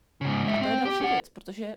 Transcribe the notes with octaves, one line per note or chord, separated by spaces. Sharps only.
G#2 C#3
G#2 E5
C4
G4
C#4 F#5